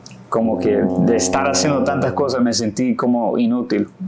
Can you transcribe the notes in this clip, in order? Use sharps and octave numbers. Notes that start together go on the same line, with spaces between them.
F#2 C4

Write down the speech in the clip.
como que de estar haciendo tantas cosas me sentí como inútil,